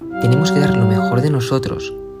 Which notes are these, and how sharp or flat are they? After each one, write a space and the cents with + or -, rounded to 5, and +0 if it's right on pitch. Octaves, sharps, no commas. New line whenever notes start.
F#3 +30 F5 +5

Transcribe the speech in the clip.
tenemos que dar lo mejor de nosotros